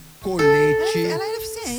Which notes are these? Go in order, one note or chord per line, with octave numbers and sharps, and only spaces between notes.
A4